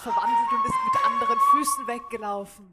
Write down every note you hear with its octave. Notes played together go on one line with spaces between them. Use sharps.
A#5
A#5
C#6
C6
C#6